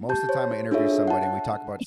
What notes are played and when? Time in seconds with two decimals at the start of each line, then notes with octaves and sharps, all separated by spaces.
0.09 G4 A5 G6
0.29 C5 C#5
0.71 D4 F4 G#4 A4 C#5 E5
1.08 F#5 A5
1.23 F#5